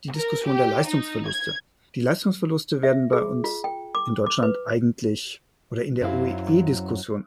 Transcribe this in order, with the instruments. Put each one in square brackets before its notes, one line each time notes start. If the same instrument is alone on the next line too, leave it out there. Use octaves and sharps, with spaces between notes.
[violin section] A#4
G4
D#4
G#6
[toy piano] E5
G#4
F4
G5
D6
D6
B4
[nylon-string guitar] F#2 F#3 C4 E4 F5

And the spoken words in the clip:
die Diskussion der Leistungsverluste. Die Leistungsverluste werden bei uns in Deutschland eigentlich oder in der OEE-Diskussion